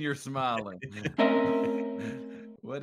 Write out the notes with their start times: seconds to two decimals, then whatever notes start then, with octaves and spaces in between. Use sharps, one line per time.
1.18 A3 C4 C#4 A#4 D#5 E5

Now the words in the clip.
you're smiling. what